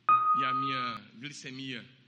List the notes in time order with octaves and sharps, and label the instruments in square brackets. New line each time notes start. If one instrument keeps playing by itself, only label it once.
[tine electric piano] D#6